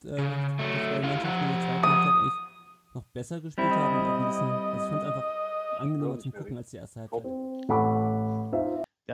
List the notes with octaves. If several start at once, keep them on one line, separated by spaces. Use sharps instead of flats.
C#3
F#3 A3
E4 G4 F5
F3 G4 F#5
D#6
G3 C4 E4
D#5
C4
A1 A4 F#5 B5 C#6 D6
D#4 F4 C5 E5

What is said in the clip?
äh, dass beide Mannschaften in der zweiten Halbzeit eigentlich noch besser gespielt haben und auch ein bisschen, also ich fand es einfach angenehmer zum Gucken als die erste Halbzeit. Ja,